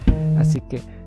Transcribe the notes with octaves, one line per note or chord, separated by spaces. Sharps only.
D#3